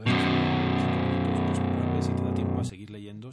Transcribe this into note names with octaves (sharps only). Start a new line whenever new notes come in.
F#2 B2